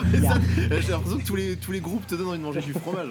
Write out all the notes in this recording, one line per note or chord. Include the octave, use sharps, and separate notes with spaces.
F2 A#2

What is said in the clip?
Ça, J'ai l'impression que tous les, tous les groupes te donnent envie de manger du fromage.